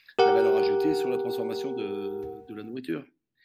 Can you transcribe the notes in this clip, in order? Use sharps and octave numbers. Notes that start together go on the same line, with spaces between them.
G4 A#4 F#5